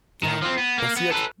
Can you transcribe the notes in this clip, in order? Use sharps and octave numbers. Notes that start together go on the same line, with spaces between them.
D#3
F3 C4
B3
A#3
B3
A4 B4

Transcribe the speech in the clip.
ja, passiert.